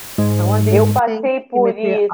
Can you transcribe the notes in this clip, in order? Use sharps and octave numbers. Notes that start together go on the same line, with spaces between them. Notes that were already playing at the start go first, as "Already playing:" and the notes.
G#2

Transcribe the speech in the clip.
Então a gente eu passei tem por isso.